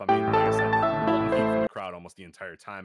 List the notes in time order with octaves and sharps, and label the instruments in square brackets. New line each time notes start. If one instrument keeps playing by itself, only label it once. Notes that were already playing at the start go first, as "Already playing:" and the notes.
[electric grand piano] A2 G4 G5
A1
A4 A5
A2
A6
A3
A5 A6
A2 E5 E6
A3
E4 E5
A1
C5
A3